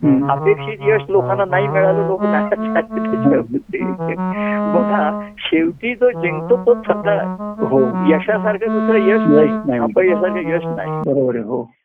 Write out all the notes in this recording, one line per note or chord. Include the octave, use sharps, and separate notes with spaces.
B2
C#3
C#3
D#3
C#3
C#3
B2
C#3
D#3
E3
G#3
A3
A3
F#3
E3
F#3
G#3
E3
D#3
E3
F#3
A3
G#3
E3
F#3
G#3
A3
A3
F#3
F#3
A3
G#3
G#3
E3
E3
D#3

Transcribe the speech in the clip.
अपेक्षित यश लोकांना नाही मिळालं लोक नाराज झाले त्याच्यामध्ये बघा शेवटी जो जिंकतो तोच हो. यशासारखं दुसरं यश नाही नाही. अपयशासारखं यश नाही. बरोबर आहे हो.